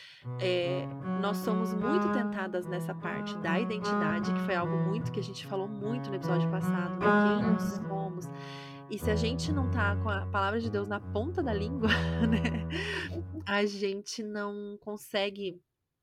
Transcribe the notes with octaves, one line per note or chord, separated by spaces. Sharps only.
B2
C#3
F#3
F#3
G#3
E3
G#3
F#3
G#3
F#3
E3
B2
C#3
C#3
E3
F#3
G#3
F#3
E3
C#3
E2
F#2
G#2
F#2
E2
E2
F#2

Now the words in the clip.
É, nós somos muito tentadas nessa parte da identidade, que foi algo muito que a gente falou muito no episódio passado, né? Quem uhum. nós somos. E se a gente não tá com a palavra de Deus na ponta da língua, né? A gente não consegue